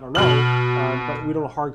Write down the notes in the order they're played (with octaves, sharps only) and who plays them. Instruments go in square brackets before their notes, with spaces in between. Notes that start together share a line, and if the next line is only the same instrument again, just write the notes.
[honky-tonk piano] B2 F6 F#7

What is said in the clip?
don't know um, but we don't hard